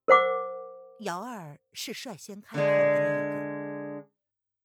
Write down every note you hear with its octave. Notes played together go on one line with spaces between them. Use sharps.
A#4 C5 F#5 D6
D3 G#3